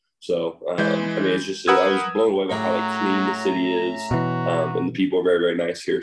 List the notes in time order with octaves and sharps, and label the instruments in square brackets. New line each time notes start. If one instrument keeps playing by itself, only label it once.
[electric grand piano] E3 G#3 G6
A#4 B4 F#5 D#6 E6 G#6
[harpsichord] A2 G4 G#4 [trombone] F#3 [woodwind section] C#4 E5 A#5
[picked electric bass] B2 E3 [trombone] F#4